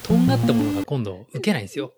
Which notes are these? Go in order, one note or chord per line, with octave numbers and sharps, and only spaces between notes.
F3
A#2
A#3
D4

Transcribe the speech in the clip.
とんがったものが今度受けないんですよ。